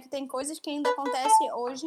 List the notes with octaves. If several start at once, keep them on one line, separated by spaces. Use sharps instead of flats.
B4
B4
A4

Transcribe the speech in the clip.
Que tem coisas que ainda acontecem hoje